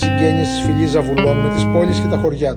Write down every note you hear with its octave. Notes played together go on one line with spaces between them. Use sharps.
G2 C4
G#2
G3
A#2 G#3
G#2
G2